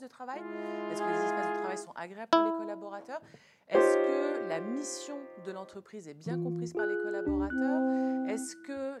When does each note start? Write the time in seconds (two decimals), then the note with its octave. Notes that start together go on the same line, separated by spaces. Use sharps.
0.35 G#3 E4 F4
0.96 G#4
2.33 E4
3.74 D#4 F4 G4 C5 C#5
6.26 E3 F4
6.75 F4 G#4 F#6
7.25 C#2 D4 G4
7.50 C4 E4 F#6